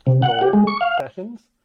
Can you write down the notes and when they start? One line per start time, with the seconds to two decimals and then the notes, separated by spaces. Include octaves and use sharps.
0.07 C3
0.22 F#5
0.41 G4
0.53 G#3
0.67 C#6
0.81 F5